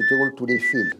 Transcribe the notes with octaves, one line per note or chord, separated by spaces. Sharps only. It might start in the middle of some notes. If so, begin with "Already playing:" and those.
Already playing: A6
B6
B6
A6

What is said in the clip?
tournent tous les fils.